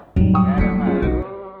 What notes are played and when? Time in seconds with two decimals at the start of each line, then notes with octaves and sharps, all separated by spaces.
0.16 F2 A2 D#3 F#3 G3
0.34 G5 C#6 D#6
0.58 A2 A#3 E4 B6 C#7
0.87 G#3 C#4 F4
1.02 B1 D#4 F#4